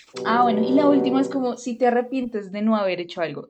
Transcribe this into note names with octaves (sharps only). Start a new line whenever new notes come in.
B2 D3 F#3 G4 B4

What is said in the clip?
Ah, bueno, y la última es como si te arrepientes de no haber hecho algo,